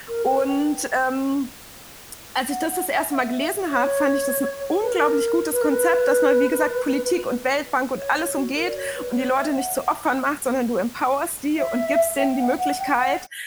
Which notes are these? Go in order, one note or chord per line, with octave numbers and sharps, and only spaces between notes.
A#4
B4
G5
F#5
F#5
E5
F#5
E5
C#5
B4
A#4
B4
A#4
B4
C#5
C#5
F#4
A#4
D5
C#5
B4
C#5
E5
F#5
E5
G5
F#5
F#5
G5
F#5